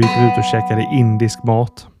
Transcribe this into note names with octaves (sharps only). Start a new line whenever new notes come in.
F#3 B3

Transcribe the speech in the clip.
gick vi ut och käkade indisk mat